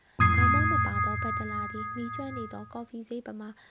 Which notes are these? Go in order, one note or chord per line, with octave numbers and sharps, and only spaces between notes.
F2 A2 D#6 G#6 C7